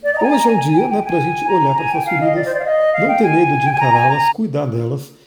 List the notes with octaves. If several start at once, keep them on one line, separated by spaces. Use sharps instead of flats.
D5
D#5
A#5
G#5
A#5
G#5
G#5
G5
G5
G#5
A#5
G#5
G5
F5
D#5
D5
C5
D5
F5
D#5
F5
G5
G#5
G5
G#5
A#5
G#5
A#5